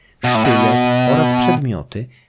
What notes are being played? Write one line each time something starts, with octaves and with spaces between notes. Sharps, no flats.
B2
A2
B2